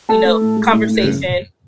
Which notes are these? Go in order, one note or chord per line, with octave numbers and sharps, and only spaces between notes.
A3 A4 A5
A3
A2
G#3
A2
A2
C#3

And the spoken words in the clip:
you know, conversation